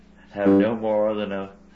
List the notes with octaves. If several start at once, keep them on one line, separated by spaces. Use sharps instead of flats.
G2